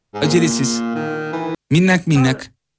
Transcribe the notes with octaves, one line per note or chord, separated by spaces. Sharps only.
G#2
A#2
D#3
E3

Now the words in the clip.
Acelesiz. Minnak minnak.